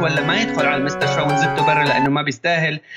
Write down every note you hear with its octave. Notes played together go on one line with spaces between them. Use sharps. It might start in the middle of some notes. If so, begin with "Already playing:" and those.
Already playing: C#3
B3
F#3
C#3 F#5
G5
C#3
A5
B3 A5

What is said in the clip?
ولا ما يدخل على المستشفى ونزته برا لأنه ما بيستاهل.